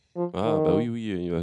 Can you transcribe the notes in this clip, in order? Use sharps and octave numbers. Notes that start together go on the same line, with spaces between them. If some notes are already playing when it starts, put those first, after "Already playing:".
F3
D#3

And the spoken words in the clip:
Ah bah oui, oui.